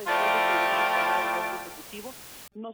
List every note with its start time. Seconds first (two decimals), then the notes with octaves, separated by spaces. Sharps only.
0.07 F3 A3 E4 F4 G4 D5